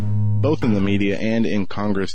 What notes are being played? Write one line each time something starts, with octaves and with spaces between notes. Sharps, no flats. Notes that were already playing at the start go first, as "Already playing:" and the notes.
Already playing: G#2
A2
G#2